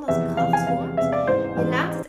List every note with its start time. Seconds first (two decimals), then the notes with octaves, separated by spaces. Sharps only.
0.08 F1 E2 C3 E3 E5
0.37 F1 E2 C3 E3 F5
0.53 G#5
0.67 E1 E2 C3 F5
0.97 E1 E2 C3 E5
1.12 D5
1.27 A1 G#2 E3 C5
1.57 A1 G#2 E3